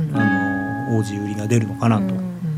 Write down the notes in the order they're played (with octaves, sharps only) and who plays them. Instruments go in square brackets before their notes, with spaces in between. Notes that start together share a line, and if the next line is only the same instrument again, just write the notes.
[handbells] C#4 G#6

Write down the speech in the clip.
あの王子売りが出るのかなと、